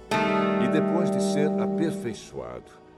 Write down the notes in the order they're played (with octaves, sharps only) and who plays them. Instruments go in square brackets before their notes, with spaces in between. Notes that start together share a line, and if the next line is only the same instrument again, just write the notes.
[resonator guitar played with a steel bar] D#3 A3 [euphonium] G3